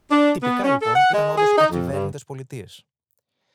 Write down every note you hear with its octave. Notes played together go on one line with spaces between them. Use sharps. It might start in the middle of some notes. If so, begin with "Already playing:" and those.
D4
B3
C#4
A4
F#5
G#3
G#4
D#4
F2
G2